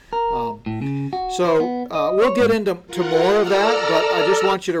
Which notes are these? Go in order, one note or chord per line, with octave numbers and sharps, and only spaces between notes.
A#4
A2
C#3
F#4
C5
B3
D#5
C#5
G#2
F4 A#4 F#5
A4 D5 A#5 E6 F6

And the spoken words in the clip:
Um, so uh, we'll get into to more of that, but I just want you to